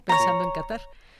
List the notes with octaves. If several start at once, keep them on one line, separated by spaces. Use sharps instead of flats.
C#5 A#5